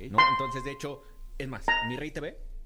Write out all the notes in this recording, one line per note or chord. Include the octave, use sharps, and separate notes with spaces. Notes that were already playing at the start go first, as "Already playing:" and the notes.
C6
A#5